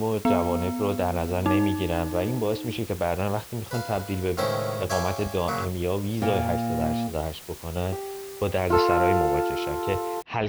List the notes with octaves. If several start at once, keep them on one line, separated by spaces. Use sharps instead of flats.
B3
D#4
B4 F5
C#2 A2 D#3 C#4 C5 E5
C#5 E5 F5 G5 G#5 D6
A#2 C#3 F#3
A#2
G4
F4 A4 F5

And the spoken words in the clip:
و جوانب رو در نظر نمی‌گیرن و این باعث میشه که بعدا وقتی می‌خوان تبدیل به اقامت دائم یا ویزای 888 بکنن با دردسرایی مواجهشن که حل